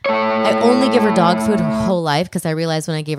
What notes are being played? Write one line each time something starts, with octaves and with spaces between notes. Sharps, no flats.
A3 C#5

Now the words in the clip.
I only give her dog food her whole life because I realized when I gave